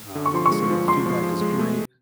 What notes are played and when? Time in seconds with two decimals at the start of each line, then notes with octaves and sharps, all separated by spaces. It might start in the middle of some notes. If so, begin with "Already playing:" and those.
0.15 D3
0.26 C#6
0.34 F3 C6
0.46 C#6
0.52 G#3
0.70 F3
0.88 G#3 C6
1.06 F3
1.23 F3
1.41 G#3
1.59 A3